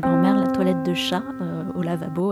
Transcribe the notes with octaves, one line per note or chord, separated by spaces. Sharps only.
C4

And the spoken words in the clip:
grand-mère, la toilette de chat au lavabo